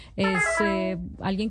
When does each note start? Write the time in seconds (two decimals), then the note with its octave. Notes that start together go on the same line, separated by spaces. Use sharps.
0.23 A4
0.35 G#4
0.46 E5
0.57 E4